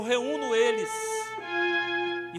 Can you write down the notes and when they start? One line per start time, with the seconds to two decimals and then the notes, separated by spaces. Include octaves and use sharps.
0.21 A4
1.42 F4 G#5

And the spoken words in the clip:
reúno eles e